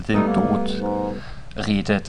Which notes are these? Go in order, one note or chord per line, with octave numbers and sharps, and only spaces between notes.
G3 A3 B3 D#4
A#3
G#2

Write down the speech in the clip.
den Tod redet.